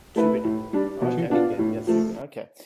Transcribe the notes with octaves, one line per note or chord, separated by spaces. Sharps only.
A3 E4 B4
A2
G3 D4
B2
B3 D4 F4
A2
F3 A3